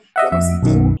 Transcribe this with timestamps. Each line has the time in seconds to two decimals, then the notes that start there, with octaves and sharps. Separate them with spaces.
0.16 D#5 E5 F#5
0.32 F2 E5
0.63 B1 F#2 D#3